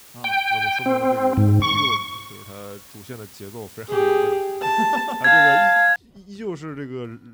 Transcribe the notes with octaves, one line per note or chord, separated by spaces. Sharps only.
G5
C4
G#2
C#6
G4 G#4
A5
F5 A5 G#6